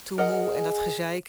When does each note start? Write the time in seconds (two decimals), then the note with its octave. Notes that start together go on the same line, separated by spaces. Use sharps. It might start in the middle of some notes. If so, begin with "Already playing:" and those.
0.18 G#4 A#4 D#5 F#5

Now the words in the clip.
too moe en dat gezeik